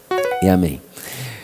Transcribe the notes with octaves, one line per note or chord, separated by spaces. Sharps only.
F#4
C#5
B4
F#5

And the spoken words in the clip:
e amém.